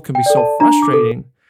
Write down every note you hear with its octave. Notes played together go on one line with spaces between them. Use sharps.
G5
A4 D5
A5
D4 A#5
D6
A4